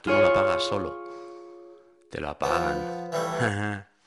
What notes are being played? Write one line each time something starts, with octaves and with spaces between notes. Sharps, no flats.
F4 G#4 C#5 C#6
F3 B3
E3 G3 A3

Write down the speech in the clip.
Tú no lo apagas solo. Te lo apagan.